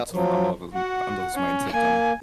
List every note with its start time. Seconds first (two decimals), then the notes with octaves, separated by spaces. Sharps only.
0.13 F3 F#3
0.74 F#4 F#5
1.35 C#4
1.72 A#3 G#5